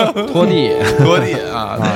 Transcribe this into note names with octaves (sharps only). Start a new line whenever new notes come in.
D#4 F#4 A4